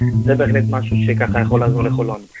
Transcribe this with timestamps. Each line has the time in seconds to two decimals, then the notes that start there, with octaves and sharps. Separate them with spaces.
0.01 B2
0.13 A2
0.25 B2
0.46 A2
0.92 A2
1.28 G2
1.36 A2
1.51 B2
1.67 C3
1.82 C3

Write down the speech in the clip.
זה בהחלט משהו שככה יכול לעזור לחולון.